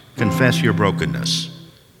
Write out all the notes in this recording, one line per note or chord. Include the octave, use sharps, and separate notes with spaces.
C3 E3 C4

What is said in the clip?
confess your brokenness.